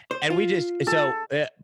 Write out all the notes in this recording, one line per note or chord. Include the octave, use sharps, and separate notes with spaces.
C5
F4
A4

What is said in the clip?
And we just so uh,